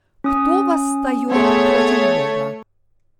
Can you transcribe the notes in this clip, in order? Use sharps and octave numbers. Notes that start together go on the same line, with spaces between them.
C#4 D#6
A3 B3 G#4 C#5